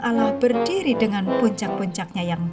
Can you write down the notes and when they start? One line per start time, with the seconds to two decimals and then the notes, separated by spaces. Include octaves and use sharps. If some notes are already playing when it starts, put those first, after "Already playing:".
0.14 C3 F3 A#3 C#4
0.51 C#3 F#3 A#3
0.87 G2 E3 A3
1.25 E3 G#3 C4
1.62 C3 E3 G3 B3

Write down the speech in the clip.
Allah berdiri dengan puncak-puncaknya yang